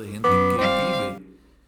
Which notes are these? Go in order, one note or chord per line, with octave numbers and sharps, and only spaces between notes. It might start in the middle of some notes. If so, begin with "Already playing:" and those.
F#2 B3 D6
G3 C4 F5